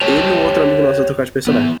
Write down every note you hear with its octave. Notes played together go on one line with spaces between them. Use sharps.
G4 C5 C#5 G5 A5
E3 B3